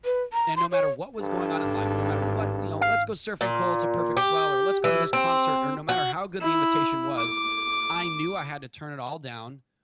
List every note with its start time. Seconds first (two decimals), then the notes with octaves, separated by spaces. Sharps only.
0.05 B4
0.33 A#5
0.56 C6
0.72 C#5
1.20 G2 D4 A4
1.65 G#1
2.81 F5
3.41 A#2
4.17 G4
4.84 E3
5.13 C4
5.89 F#4
6.41 E4
7.18 D6